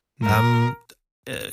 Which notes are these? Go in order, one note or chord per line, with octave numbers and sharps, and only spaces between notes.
A#4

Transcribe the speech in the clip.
Mhm. Ähm, äh,